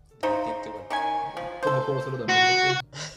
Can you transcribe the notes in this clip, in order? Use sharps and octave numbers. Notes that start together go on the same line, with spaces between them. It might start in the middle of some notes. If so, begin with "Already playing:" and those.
C#3 D#4 C5
D#3 C#4 G#5
F3
A4 C5
F#4